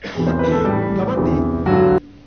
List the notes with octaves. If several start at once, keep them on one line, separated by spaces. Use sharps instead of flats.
E2 C3 E3
C5
B4
A4
A2 E3 G3 G4
E2 C3 E3
G2 D3 F#3 F#4